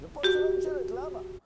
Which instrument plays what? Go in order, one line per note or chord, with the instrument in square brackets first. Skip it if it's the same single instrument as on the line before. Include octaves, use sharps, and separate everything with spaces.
[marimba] F#4 G4